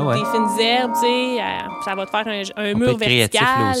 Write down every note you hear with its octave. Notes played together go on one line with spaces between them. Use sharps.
D5 E5
C#3 A#3
D#4
C6 D6